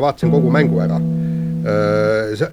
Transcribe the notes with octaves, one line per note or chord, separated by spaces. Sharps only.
E3 A#3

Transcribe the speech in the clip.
vaatasin kogu mängu ära. see,